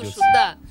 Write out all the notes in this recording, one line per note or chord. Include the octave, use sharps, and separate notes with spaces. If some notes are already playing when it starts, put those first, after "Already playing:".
G5